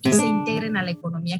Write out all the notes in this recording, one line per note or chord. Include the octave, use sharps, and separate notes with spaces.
C3
G#3
D4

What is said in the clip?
y se integren a la economía.